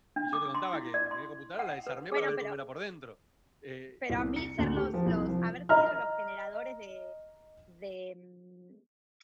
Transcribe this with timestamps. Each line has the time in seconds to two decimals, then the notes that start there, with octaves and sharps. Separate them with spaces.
0.16 D4
0.33 D6
0.55 C6
0.73 E4
0.94 D5
1.11 C6
1.59 F#5
1.87 B4
2.12 G#4
4.09 C2
4.36 C#7
4.58 D2
4.76 G4
4.94 F3
5.06 C2
5.28 F3
5.69 D#5 A#5 F6